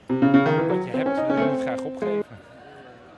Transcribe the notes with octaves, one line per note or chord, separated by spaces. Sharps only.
C3
C#3
C#3
D#3
E3
F#3
C4
C#4
D#4
C#4
A3
C4
G#3